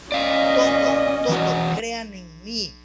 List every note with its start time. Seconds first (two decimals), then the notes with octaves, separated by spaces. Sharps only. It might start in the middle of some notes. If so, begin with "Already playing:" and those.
0.12 C#4 D5 D#5 F5
1.29 E3 F#4